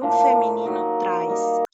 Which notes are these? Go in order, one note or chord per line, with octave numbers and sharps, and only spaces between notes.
A2 F3 A#3 D4
D#3 F#3 A#3 D#4
G3 A#3 D#4